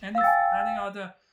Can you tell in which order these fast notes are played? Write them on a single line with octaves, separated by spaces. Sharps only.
F5 E6 A6 G5 G#5